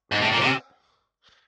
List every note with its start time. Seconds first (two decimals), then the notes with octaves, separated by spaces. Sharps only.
0.12 G#2
0.22 A2
0.32 A#2
0.42 C3